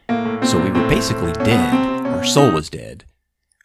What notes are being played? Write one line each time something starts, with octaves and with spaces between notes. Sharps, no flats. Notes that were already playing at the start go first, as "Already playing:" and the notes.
A2 A#3
A2
A#2 C4
A#2
A2 C4
A2
A2
A2
B2 C#4
B3
B2
B3
C3 C4
C3
B2 C#4
B2
C3 D#4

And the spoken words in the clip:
So we were basically dead. Our soul was dead.